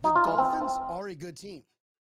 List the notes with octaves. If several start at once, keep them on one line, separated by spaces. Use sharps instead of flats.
D#4
F4
E3
C4